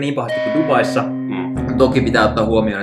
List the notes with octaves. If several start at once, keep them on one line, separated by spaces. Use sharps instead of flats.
C3 D#5
D#1 D2 B2